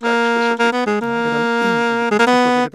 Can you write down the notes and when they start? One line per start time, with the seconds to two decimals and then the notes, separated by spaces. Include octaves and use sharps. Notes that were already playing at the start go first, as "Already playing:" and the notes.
0.03 A#3
0.59 A#3
0.72 B3
0.86 G#3
1.01 A#3
2.11 G#3
2.19 A#3
2.27 B3